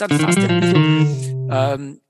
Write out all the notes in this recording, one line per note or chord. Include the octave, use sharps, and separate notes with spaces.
D3
D#3
F3
A#2 G3
A2 F3
A#2 F3
D3 D#3
D3
C3
A#2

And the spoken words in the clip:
dann fast ein bisschen, ähm,